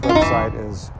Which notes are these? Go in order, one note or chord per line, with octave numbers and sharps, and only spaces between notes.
C#4
F4
D#4
E3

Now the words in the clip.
website is